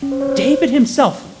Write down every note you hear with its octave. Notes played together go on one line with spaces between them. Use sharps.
C#4
C5
C#5
C5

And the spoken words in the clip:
David himself,